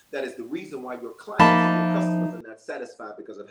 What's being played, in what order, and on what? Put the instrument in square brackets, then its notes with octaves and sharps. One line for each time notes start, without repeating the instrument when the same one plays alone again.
[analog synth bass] F3 [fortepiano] A#3 A5 B5 [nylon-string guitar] D#4 D#5 E5